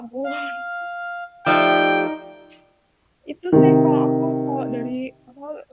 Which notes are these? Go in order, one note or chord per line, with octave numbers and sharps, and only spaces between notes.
F5
F3 A3 D#4 G4 D5 G5
C3 D#3